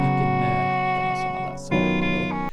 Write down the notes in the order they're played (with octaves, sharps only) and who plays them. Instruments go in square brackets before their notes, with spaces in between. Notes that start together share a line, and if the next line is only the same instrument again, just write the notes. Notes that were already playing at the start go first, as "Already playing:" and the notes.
Already playing: [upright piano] C#3 F#3 B3 [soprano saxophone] F#4
[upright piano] F#2 D#3 F#3 B3 [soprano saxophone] F4
[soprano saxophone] F4
C#4